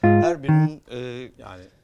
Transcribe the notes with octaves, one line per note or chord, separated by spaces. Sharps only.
G#2 F4
D#3